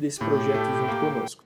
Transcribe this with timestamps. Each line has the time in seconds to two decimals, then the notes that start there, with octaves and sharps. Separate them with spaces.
0.21 A2 G4
0.55 A3
0.88 A#3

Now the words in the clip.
desse projeto junto conosco,